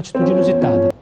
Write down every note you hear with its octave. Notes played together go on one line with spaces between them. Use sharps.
C4
F3 C#4
E2
F3 C#4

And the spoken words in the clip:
atitude inusitada.